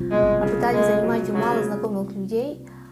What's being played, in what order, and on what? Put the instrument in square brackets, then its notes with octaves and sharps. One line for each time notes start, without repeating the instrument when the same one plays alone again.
[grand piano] B2 [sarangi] G#3
[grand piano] C#3
[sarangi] G#3
[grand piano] F#3
[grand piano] C#3 [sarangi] F#3
[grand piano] C#3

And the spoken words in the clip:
пытались занимать у мало знакомых людей,